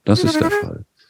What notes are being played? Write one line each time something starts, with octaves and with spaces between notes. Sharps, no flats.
F#4
E4
D#4
E4
G#4